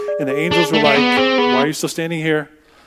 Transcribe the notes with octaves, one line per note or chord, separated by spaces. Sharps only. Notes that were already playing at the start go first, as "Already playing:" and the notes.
Already playing: G#4
D5
G#4
D4 G#4
A3 D5
A3
B3 G#4
C4 G#4
B3 G#4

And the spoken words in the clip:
And the angels were like, Why are you still standing here?